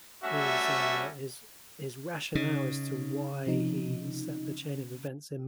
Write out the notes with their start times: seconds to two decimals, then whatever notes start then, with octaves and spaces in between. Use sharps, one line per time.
0.23 G3 A3 C#4 F#4 E5
2.35 C#3 D#4
3.47 C3 F3 D#4